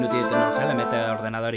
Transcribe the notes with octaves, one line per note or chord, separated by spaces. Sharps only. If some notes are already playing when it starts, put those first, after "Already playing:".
Already playing: A3
E4 E5
C5
A3 D4 D5
C4 C5
B3 A4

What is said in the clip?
no tiene tecnología le mete ordenador